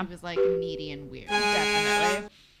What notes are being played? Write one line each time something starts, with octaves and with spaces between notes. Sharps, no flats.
G4 B4
G#3 G#5